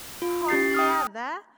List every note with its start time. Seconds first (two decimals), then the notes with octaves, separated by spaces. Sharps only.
0.22 F4
0.49 C#4 G4 A6 C7
0.74 G5 D#6 F6